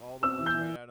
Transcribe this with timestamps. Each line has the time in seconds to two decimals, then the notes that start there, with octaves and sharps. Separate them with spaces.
0.23 C4 E6
0.38 E3
0.46 G6
0.54 E3